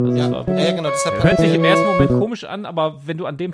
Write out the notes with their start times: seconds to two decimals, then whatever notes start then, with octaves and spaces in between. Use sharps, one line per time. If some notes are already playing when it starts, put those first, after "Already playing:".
Already playing: B2
0.09 E4
0.47 F#3 E5
0.85 C#5
1.24 E3 E5
1.31 F#3
1.39 E3
1.61 C#5
1.99 C#3
2.10 B2